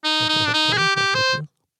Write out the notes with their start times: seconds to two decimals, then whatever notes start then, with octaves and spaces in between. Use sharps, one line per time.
0.04 D#4
0.29 D#4
0.46 D4
0.54 D#4
0.73 G#4
0.78 G4
0.96 G4
1.15 C5